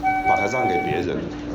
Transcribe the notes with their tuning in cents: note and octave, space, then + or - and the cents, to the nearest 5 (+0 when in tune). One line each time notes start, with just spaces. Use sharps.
F#5 +45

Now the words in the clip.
把它让给别人。